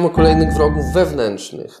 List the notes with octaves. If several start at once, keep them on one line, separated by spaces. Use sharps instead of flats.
G1 D2 E3 G5 A6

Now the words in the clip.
mu kolejnych wrogów wewnętrznych,